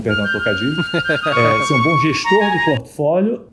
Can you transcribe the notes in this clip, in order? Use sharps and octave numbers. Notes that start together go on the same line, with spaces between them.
F6
G6
F6
G6
F6
D#6
C#6
A#5
G#5
G#5
A#5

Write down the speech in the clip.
perdão trocadilho, é, ser um bom gestor de portfólio